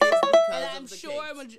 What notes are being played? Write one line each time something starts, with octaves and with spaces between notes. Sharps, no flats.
D5
E5
C#5
E5